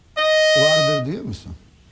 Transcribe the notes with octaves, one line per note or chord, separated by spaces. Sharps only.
D#5